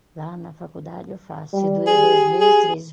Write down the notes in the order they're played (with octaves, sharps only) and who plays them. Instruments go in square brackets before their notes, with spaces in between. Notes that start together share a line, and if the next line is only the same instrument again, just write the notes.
[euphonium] G3
[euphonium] G4 [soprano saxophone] G#4
[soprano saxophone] G#4